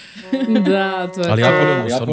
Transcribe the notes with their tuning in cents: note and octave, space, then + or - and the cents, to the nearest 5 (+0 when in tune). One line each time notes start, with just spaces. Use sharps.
F#3 +10
F#3 -40